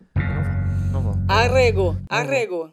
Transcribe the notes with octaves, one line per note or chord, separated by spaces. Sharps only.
F#1 E2 A2 C#3